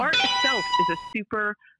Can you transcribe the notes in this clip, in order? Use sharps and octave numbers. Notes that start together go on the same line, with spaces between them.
B4
G5
B5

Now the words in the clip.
art itself is a super